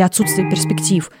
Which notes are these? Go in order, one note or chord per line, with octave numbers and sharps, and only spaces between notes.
D#3 G4
G#4